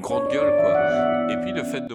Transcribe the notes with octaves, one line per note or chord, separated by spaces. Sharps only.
D4 C#5
D5
D4
D5
E3 E5
F#5
B3
E5
E4
E3
C#4